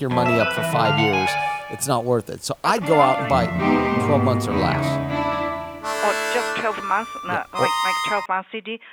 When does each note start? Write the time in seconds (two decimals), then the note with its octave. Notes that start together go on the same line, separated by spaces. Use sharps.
0.11 F2
0.26 E5
0.40 B4
0.57 E3
0.73 D3
0.85 F5
0.98 F#5
1.13 G#5
1.27 D5
2.81 D4 F5
3.27 E2 D3 F3 E5
3.58 C3 G#3 B3 D#4 G4 C5
3.92 G#2 B2 A#3
4.48 E2 C#3 G#3 D#4 E4
5.10 D4 E4
5.83 A3 D4 E4
6.71 D6
7.55 A#5 C6 D#6